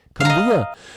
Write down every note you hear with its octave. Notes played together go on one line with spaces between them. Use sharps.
D#5 F5 A#5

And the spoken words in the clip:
Kom videre.